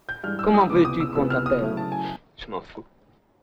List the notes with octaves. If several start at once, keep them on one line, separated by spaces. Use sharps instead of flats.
G6
G2 E3 G#3 F6
E6
D#6
C#2 C3 E3 G#3 B3 D6
D#6
E6
C#2 C3 E3 G#3 B3 E6
F6
D#6
C#3 F#3 A3 C#4 E4
A5
G#5